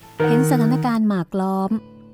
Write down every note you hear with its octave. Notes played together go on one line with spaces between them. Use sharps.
D#3 A#4 F#5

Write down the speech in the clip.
เห็นสถานการณ์หมากล้อม